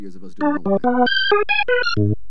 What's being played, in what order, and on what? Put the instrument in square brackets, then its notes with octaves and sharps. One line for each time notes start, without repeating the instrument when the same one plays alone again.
[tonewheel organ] D4
G3
B3
G6
G#4
G#5
B4
F6
G#2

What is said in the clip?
years of us doing our own thing.